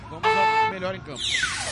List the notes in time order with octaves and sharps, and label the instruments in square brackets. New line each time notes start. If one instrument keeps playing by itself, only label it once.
[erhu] A4